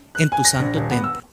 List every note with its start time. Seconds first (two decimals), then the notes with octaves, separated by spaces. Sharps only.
0.15 F#6
0.32 G#5
0.45 A#6
0.60 A#1
0.76 D#1
0.91 B3
1.04 E6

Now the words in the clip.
en tu santo templo.